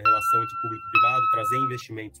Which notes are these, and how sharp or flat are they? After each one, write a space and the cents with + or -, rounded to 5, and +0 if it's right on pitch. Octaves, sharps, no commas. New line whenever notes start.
E6 +45
E6 -35